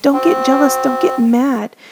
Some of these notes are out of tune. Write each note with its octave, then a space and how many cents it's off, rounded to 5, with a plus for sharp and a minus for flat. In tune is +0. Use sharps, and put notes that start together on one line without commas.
C4 +0 F#4 -25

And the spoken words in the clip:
Don't get jealous. Don't get mad.